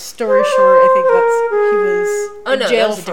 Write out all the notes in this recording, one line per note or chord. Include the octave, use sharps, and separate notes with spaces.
C5
D5
C5
C5
A#4
G#4